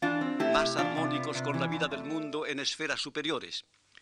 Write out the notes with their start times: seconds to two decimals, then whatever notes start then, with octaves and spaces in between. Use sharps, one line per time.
0.02 E3 D4 F4
0.21 C4
0.40 A3 E4 G4
0.59 C3
0.78 E3 D4 F4
0.97 C3
1.16 B3
1.35 C3
1.54 E3
1.72 F2
1.91 A3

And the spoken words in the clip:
más armónicos con la vida del mundo en esferas superiores,